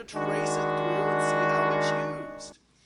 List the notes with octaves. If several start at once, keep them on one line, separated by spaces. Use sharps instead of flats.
D#3 G#3 D4 F#4